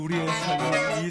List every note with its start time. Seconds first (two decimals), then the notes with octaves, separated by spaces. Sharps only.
0.12 A2 F3
0.27 D#3 A3 C5
0.41 F3 E4
0.58 F#2 B2 F#4
0.72 A#3 C#5 D#5
0.87 G#3 E5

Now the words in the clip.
우리의 삶이 이